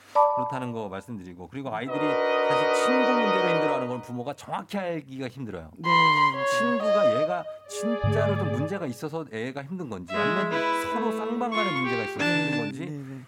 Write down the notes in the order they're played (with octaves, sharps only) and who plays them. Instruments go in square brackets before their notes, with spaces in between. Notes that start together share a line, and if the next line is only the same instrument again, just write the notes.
[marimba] D5 A5 B5 D6
[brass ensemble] D4 D#4 F#4 A#4 B4 D#5
[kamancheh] B5 C6
C#5
D#5
[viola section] G#4 D5
[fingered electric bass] G#2 D3 A3
[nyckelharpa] G#3 E5
E4 B4
A3
F4 C#6
G4
D4 A5